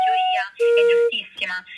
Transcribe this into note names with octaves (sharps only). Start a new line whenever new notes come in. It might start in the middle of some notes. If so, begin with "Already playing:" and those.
Already playing: F#5
A#4